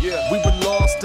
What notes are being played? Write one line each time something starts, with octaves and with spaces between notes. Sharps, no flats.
E5
D#5
G5
D5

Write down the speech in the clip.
Yeah. We were lost